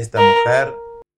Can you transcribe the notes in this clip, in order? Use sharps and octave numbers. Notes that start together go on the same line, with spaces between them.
A#4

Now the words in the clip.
esta mujer